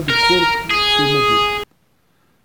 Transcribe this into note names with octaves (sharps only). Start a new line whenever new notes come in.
A#4
G#4